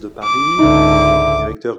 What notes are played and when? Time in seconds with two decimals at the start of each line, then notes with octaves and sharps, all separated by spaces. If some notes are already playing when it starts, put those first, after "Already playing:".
0.23 D6
0.59 C#2 G#2 D3 D#4 E5